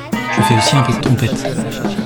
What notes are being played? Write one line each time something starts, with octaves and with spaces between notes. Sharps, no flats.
B3 A#4
D#4 F4 G#4 G5
B4 A5
D#4 F5 G5
C4 D5
C#5